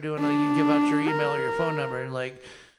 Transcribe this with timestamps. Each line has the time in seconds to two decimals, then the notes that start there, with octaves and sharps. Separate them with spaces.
0.19 D4
1.08 A#4